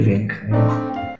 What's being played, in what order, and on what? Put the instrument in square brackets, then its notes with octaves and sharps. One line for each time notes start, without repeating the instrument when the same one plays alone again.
[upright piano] A3 D4 D#4 [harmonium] C4
[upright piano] F5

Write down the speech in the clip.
vem cá, vem.